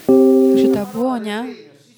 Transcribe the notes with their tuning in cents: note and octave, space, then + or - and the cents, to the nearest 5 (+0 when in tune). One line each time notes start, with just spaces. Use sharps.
C4 +0 G4 +0 C5 +40